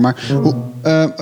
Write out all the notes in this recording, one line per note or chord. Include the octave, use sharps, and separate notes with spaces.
A#2
C#3
A#3
B2